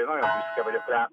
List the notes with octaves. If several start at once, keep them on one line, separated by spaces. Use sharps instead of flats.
E5 G#5 A#5 C6 F#6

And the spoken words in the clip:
nagyon büszke vagyok rá.